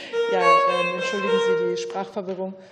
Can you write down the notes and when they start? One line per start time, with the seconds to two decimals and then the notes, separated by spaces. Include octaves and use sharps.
0.12 A#4
0.41 C#5
0.70 C5
0.98 C5
1.27 A#4